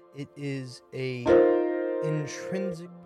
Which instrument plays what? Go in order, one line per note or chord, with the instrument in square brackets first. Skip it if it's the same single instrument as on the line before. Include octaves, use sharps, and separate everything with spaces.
[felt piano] D#4 F4 A#4 C5